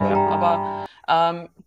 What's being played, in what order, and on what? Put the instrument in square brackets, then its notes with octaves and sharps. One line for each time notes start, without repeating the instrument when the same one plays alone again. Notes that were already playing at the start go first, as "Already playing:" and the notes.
Already playing: [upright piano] G2 [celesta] E5 G#5
[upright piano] G3
[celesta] G5 A#5
[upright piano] G3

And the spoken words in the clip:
Ja. Aber ähm,